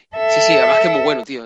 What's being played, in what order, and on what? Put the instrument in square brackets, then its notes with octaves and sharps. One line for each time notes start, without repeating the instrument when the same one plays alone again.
[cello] A4 E5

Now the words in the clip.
sí, sí, además que es muy bueno, tío.